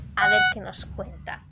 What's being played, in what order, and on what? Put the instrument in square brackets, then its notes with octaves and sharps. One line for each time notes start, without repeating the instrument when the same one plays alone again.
[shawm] F#5